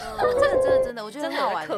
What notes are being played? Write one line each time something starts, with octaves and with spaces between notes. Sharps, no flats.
B4
C#5
C5
C5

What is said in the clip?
真的真的真的，我觉得很好玩。